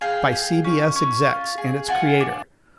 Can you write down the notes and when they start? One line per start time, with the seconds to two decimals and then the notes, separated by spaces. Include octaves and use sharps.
0.01 G#4 F5 G5
0.33 G#4
0.64 C#4
0.96 C#4
1.27 F4
1.58 G#4
1.88 F4 F#5 G#5
2.20 D4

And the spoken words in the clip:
by CBS execs and its creator.